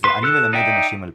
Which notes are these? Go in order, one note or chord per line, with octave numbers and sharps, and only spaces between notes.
B4 C6
A4 E6 F#6
D#4 D5 E5 G5